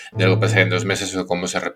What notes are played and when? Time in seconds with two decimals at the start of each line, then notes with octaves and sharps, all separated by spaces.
0.13 A2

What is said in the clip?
de lo que pasaría en dos meses o cómo se,